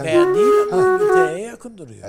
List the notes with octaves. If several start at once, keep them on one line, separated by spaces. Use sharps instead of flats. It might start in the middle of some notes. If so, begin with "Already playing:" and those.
F4
F#4
G#4
F#4
G#4
F#4